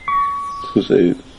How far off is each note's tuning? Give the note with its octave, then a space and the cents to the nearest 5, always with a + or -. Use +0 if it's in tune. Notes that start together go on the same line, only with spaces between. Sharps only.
C#6 +30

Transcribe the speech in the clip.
who's a